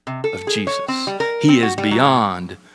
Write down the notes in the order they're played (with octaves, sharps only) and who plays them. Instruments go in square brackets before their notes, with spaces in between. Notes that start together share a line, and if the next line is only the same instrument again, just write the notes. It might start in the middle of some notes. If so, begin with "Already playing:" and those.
[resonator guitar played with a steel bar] C3
A4
G#4
C#5
C4
G3
A#4
C4
F#4
G3
F#3
A2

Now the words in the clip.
of Jesus. He is beyond